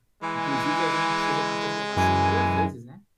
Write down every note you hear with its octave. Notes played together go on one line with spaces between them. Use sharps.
E3 G#3
F#2 E3 G#5